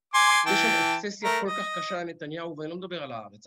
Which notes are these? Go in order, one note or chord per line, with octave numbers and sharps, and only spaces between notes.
G#5 C6 D6
E3 G5 A5
A3 A#4
D#5